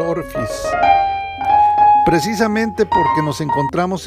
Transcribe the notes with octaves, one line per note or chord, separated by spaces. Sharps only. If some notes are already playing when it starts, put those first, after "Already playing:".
Already playing: C#5
D#5
C#5
D#5
F5
G5
G5
G#5
G#5
A#5
C6
A#5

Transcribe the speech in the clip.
ORFIS. Precisamente porque nos encontramos